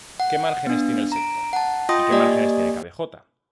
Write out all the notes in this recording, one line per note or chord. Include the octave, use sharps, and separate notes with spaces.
F#5
B3 D4
A#5 D7
F#5 A5
F4 D#5 G5 C6 D#6 A#6
A#3 G4 D5 D#5 G#5